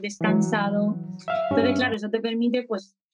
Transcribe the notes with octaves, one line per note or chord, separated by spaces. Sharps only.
E3 F#3
E5 F5
G2 C#4